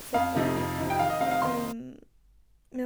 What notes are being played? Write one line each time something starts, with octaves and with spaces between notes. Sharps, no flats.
F2 F5
C3 F3 D#4
F2
C3 F3 D#4
G5
D#3 F5
D#5
C4 D#4 F5
F5
D#3 C6